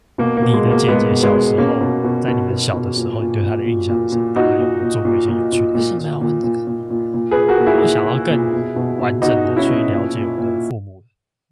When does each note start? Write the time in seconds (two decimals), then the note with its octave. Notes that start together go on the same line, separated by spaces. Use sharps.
0.18 B2 A#3
0.37 A#3
0.42 B2
0.54 G#3
0.66 B2
0.71 A#3
0.88 B2 G#3 B3
1.11 B2
1.23 G#3 B3
1.35 B2
1.58 B2 A#3 C#4
1.81 B2
2.04 B2
2.28 B2
2.51 B2
2.73 B2
2.97 A#2
3.20 A#2
3.43 A#2
3.66 A#2
3.89 A#2
4.12 A#2
4.36 A#2 D#4 F#4
4.59 A#2
4.83 A#2
5.05 A#2
5.29 A#2
5.52 A#2
5.75 A#2
5.98 A#2
6.21 A#2
6.44 A#2
6.67 A#2
6.90 A#2
7.14 A#2
7.31 G#4 B4
7.37 A#2
7.48 F#4 A#4
7.60 A#2
7.67 E4 G#4
7.83 A#2
8.06 A#2
8.30 A#2
8.53 B2
8.76 B2
8.99 B2
9.22 B2 D#4 F#4
9.45 B2
9.57 C#4 E4
9.69 B2
9.91 A#2
10.16 A#2
10.38 A#2